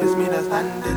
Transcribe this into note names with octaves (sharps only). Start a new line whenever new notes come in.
F#3